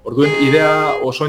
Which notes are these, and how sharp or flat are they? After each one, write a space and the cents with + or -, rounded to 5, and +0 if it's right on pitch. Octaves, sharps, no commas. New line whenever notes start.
D#3 +0 G#4 +0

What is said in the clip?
Orduen, idea oso